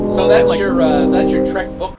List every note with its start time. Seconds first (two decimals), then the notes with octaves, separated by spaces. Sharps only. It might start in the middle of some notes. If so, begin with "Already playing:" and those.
Already playing: B2 G#3 D4
0.16 B4
0.66 D#3 G3 C4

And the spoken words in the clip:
So that's like- your uh, that's your Trek book